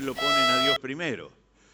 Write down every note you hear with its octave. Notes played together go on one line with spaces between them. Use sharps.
E5